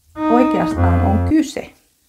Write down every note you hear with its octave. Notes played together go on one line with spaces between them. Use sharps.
D#4
F2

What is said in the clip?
oikeastaan on kyse,